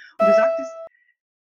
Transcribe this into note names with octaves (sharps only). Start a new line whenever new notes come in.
E5